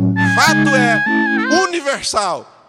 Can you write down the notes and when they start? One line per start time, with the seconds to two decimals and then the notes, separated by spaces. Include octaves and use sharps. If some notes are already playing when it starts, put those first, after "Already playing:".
Already playing: A2 F#3 C#4
0.17 A5
0.27 G#5
0.42 F#5
0.46 C#3 G#3 D#4 G#5
0.66 G#5
0.87 G#5
1.06 A3 C#4 E4 A5
1.27 G#5
1.38 A4
1.46 C5